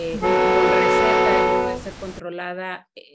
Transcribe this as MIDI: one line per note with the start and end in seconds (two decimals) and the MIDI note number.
0.23 1.75 54
0.23 1.75 59
0.23 1.75 69